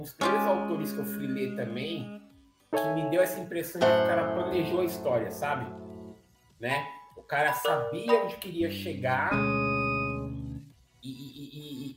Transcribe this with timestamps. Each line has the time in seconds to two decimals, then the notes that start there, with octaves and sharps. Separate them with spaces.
0.21 G#3 C#4 F4 G4
2.73 D#4 A4 C#5 E5 G#5
3.81 F#2 A2 A3 C5 F#5
6.69 G#5 B5 C7
7.48 B5
7.65 A#4 D5 D6 E6 F#6
8.08 D5 G5 B5 D#6 A#6
8.60 G2
9.31 D2 B2 G#3 C#4 C#5 D#6